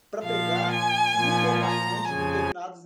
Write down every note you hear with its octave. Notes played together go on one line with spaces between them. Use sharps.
A#2 F3 F5
G#5
A#2 F3
A#5
F2 C#3 F3 G#5